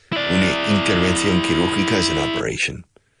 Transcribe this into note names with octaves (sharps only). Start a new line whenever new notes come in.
E4 D5